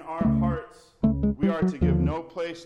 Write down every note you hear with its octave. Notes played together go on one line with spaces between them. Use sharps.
G#3
C#2 C#3 A3
C#2 C#3 A3
G#3
G3
F#3
D#2 D3 F3